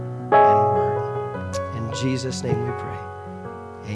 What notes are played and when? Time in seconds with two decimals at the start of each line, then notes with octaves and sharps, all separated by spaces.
0.32 G#4 C#5 D#5 E5 G#5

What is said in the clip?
and word. In Jesus' name we pray.